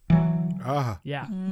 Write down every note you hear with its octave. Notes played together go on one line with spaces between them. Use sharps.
D3 E3 F#3